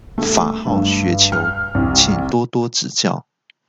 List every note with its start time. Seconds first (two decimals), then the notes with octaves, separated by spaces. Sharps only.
0.18 A3
0.67 G2
1.32 F6
1.75 C2